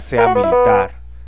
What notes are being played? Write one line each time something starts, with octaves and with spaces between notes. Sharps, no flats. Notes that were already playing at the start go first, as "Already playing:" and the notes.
A#4
F#4
B3
E4
B3